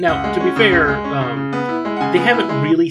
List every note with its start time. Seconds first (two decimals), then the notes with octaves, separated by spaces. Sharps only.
0.08 C#2 F#5
0.24 G#3
0.40 C#4
0.56 C#3
0.72 C#2
0.88 G#3
1.04 C#4
1.21 C#3
1.36 C#3
1.53 B3
1.69 E4
1.85 G#3
1.97 F#5
2.00 C#3 G#5
2.17 B3
2.33 E4
2.49 G#3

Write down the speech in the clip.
Now, to be fair, um, they haven't really